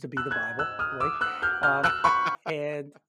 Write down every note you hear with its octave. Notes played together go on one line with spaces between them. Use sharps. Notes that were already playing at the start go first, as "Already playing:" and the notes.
E6 F#6
F#6 G#6
E6 F#6
D#6 F6
D6 E6
E6 F#6
F6 G6
F6 G6
E6 F#6
B5 C#6